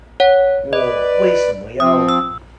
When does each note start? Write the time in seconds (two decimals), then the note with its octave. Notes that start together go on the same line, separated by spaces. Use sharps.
0.20 C#5 F#5
0.73 B4 D5 D#5
1.80 F3 C4 D#6
2.09 E6